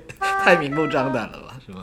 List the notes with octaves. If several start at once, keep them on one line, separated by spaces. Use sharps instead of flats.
G4
E5
D#4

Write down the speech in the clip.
太明目张胆了吧，是吧？